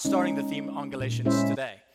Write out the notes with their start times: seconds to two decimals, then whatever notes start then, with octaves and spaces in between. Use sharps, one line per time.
0.05 G#3 C#4 D#4
1.00 A#2
1.25 G#3 C#4 E4 C5 E5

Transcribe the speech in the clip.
starting the theme on Galatians today.